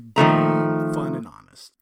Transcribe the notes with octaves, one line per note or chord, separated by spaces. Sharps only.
D#3 F3 A3 A#5